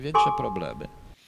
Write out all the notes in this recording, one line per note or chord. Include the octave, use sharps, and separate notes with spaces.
G4 A4 G#5 C6 D6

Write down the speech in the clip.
większe problemy.